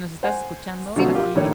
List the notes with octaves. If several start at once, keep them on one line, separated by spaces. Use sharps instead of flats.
C5 F#5 G#5
B2 D3 F3 F#3 A3 C4
F4 G4 A#4
A#1 D#2 A2 C#5